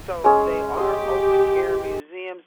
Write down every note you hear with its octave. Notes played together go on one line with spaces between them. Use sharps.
G#3 C#4 G#4
G4 D#5 C6